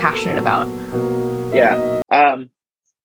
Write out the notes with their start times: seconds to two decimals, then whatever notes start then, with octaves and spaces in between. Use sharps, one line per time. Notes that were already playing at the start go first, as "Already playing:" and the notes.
Already playing: A#2 F#3 B3 A#4
0.13 A4
0.33 A#2 F#3 B3
0.92 B2 F#3 A#3
1.52 B2 F#3 A#3 E5
1.72 D#5